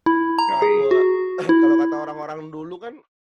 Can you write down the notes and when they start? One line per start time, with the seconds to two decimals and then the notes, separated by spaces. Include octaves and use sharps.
0.06 E4
0.38 A#5
0.62 G#4
0.91 F#4
1.49 E4